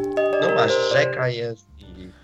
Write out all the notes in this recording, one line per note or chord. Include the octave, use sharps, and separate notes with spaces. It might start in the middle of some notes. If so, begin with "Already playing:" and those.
Already playing: D4 G4
D#5
D5
A#4
C5
D5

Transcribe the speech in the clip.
No masz, rzeka jest i